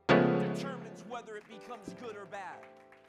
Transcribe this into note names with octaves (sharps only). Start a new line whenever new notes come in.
C#3 F3 G#3 A3 B3 C#5